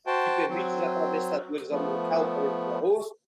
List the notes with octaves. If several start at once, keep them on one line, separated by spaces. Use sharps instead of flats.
F#4 C5 G5 A5
F#3 C4
F3 A3 B3